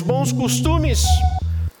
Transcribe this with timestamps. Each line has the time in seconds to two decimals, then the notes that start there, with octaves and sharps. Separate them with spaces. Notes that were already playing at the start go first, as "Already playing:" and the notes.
Already playing: E3
0.08 C3
0.26 B3
0.46 C3
0.65 D2
0.84 D2
1.04 E2 F#5
1.23 E2
1.42 E2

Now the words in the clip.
bons costumes.